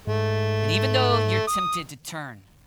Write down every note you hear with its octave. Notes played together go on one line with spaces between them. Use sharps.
G#2 A3
D#6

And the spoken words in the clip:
And even though you're tempted to turn